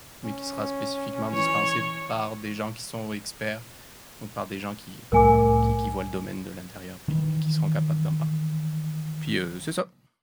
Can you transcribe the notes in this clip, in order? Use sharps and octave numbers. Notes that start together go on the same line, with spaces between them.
C#4
E3 C#5
C2 A2 A3 A#4 G#5 D6
D#3 E3